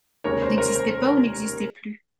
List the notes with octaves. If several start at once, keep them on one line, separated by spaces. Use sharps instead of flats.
F1 D#2 C#3 G#3 A#4 C#5
C5
A#4
C5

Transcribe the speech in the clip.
N'existait pas ou n'existait plus?